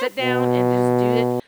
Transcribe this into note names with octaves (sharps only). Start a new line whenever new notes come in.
B2